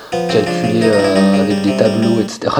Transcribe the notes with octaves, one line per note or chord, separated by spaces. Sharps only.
F3 B3
C#3 C4
F3 D4
C#3
E3 D#4
D#4
G3
E4
G3 D#4
C#3
G3
C3
G3
G3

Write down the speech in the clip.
calculer euh, avec des tableaux, etc.